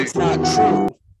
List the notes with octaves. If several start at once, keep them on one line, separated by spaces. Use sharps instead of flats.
E2 D#3 F#3 G4
F#5
G2 E3 G3 F#5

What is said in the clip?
It's not true.